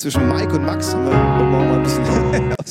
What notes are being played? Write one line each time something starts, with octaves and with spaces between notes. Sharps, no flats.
F#2 D#3 F#3 C#5
D#4
F#4
C#2 C#3 F#3 G#4
F#4
D#4
C#4
C#2 B2 F#3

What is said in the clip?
zwischen Mike und Max, haben wir heute Morgen mal ein bisschen aus